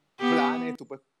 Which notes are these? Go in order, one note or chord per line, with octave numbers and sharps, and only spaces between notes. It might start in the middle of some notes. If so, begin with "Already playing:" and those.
B3 G4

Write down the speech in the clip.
planes, tú puedes,